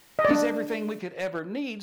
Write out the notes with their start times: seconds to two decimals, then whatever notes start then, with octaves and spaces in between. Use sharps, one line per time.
0.19 D#5
0.25 D5
0.31 D4